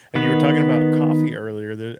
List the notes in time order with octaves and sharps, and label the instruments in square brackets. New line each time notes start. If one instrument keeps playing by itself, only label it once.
[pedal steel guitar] D#3 B3 B4